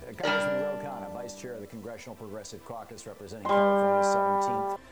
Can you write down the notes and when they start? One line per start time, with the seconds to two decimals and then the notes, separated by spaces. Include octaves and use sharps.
0.23 G3 D4 A#4 D5
3.45 G3 C6